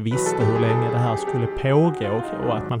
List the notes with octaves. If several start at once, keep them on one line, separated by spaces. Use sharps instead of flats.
E2 B2 F#3 B4
A4
G4
G#4
A4
G#4
G4
G4
F#4
F4
D#4
G#2 D#3 F#3 D4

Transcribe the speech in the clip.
visste hur länge det här skulle pågå och, och att man